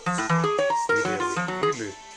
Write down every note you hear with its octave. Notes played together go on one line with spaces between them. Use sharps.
F3
A2
E3
G#4
C#5
A#5
A#4
F#3
F4
F3
F#3
G#4